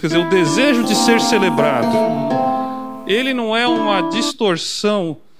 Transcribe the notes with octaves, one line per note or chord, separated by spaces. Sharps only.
E4
D4
C4
A#3
C4
A#3
A3
A#3
A3
C4
E4
D4
D4